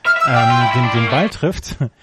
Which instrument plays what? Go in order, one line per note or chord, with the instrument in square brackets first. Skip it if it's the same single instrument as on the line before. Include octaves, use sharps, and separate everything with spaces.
[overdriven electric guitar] E5 [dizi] F6
[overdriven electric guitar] E5
[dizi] E6
[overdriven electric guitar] F5
[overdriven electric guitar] D5 E5 [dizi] G5
[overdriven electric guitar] F4
E4
E4
D4
A#3
A3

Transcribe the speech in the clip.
ähm, den, den Ball trifft